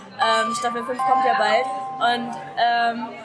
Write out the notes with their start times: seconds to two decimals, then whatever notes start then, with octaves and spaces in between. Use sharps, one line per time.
0.22 D6
0.99 G5 C6